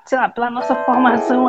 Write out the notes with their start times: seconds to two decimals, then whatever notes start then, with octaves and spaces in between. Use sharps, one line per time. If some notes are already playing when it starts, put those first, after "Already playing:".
0.59 B4 D5 E5 A5 G6
0.72 D5 C6 G6
0.93 E4 A4 F#5 G#5 A5
1.08 G#4 A#4 C#5 D#5 E5 G5
1.26 D#4 F4 A4 E5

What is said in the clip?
sei lá, pela nossa formação, eu